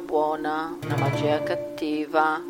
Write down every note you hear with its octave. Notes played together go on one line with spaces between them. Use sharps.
D#3
C#3
E4
C#3
D4